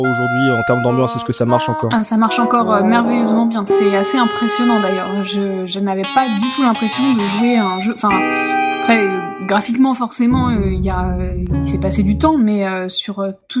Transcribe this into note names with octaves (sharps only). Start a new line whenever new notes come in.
F5
A#3
D#4
E4 F#4 B4
G#2 F#3
E3 G#3 C4 D4 D#4
G4 G#4
C#4
C4
C#4
B2
E2
F#5
B3 D#4 G4 G#4 G5
E2 G2 D#3
F1 C#2 F#3
D#2 C#3 B3 C#4